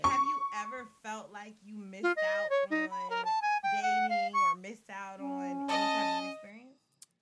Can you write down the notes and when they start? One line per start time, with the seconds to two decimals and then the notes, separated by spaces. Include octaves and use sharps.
0.04 C#6
2.02 F4
2.16 D#5
2.50 C#5
2.70 D#4
2.91 B5
3.10 A#4
3.24 A5
3.41 G#5
3.63 G5
3.82 F#5
4.09 F5
4.33 C#6
5.19 C#4
5.69 D#5 A5